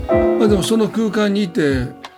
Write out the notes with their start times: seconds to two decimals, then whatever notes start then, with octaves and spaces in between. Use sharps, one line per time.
0.09 A3 D#4 F4 C5 E5 G5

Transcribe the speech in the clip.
まあ、でもその空間にいて